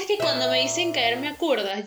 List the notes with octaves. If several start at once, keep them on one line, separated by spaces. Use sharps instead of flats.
A#2 E5